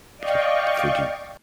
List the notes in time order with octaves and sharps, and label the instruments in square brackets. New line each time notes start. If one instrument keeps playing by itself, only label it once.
[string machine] D5 D#5 F5 G5 C#6